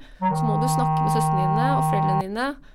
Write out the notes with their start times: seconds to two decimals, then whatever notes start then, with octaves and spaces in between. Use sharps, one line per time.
0.22 F#3
0.30 D#3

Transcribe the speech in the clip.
så må du snakke med søsknene dine og foreldrene dine